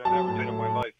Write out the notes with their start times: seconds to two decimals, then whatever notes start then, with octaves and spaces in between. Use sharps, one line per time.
0.05 F#3 A5
0.28 A2
0.50 A3